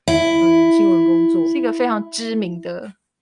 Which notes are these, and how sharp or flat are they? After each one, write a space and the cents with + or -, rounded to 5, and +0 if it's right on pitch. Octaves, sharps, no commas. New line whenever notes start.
E4 +10